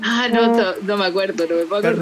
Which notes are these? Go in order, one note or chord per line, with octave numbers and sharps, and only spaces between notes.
A#3